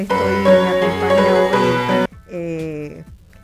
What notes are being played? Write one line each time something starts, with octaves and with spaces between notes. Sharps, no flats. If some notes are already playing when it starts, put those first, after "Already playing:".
F#2 B4
F#3 C#4 C#5
F#2 G#4
G#4
C#5
F#3 C#4 B4
G#4
B2 B4
F#3 B3